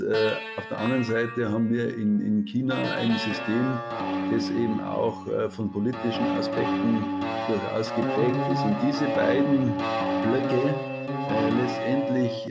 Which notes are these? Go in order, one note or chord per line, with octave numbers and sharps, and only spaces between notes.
A3
A#3
A#3
A3
F#3
A3
C3
A#2
A2
F#2
A2
F#2
A2
A2
F#2
A2
A#2
C3
C#3
C3
C#3
C#3
A#2
A2
F#2
A2
F#2
A2
C3
C#3
F#2
A2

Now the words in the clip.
äh, auf der anderen Seite haben wir in, in China ein System, das eben auch äh, von politischen Aspekten durchaus geprägt ist. Und diese beiden Blöcke äh, letztendlich